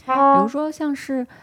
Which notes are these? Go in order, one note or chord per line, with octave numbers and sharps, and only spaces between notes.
C4
C#4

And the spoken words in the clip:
比如说，像是